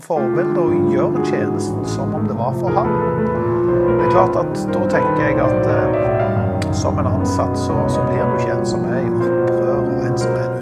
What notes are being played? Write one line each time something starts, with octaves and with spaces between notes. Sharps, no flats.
A3 F4 G4
D3
F3
G2
A3
D3
G#3 F#4 G#4
G#2
E3
A1
G#3
G#2
A3
C3
F3
E2 G#4 A#4
A3 A4 B4
C3 A4 B4
A3 A4 B4
A#2
F3
B1 C5
B4
A3 A#4
A#2 A4 B4
C4
D#3
G3
G2 A#4 C5
C4
A4 B4
D#3
B1 C5 D5
A2
C5 D5
F#3
B1 C#5 D#5
B1
D5 E5
A2
G3 D#5 F5
F#2
D#3
F#1
G3
F#2
B3
B2
G#3
C2 C#5 D#5
B3
C#5 D#5
B2
A#3 B4 C#5
A#2
G3
A#1
A#3
A#2
C4 A#4 C5
B2
G#3
C#2
C4
B2
F#3 A#4 C5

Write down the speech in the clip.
forbilde og gjør tjenesten som om det var for han. Det er klart at Da tenker jeg at eh, som en ansatt så, så, blir du ikke en som er i opprør, og en som er en